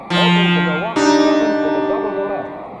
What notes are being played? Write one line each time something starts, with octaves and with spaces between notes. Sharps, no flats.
F3
D4 D#4 G4